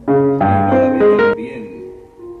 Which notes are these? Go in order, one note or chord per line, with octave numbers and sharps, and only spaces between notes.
C#3
G2
C4
G#3
A#4